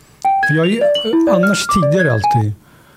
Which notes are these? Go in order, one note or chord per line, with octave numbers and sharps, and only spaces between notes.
G5
G#6
F7
D5
F#7
E4
D5
F6
D6
D5
G#6
G#5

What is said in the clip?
För jag är annars tidigare alltid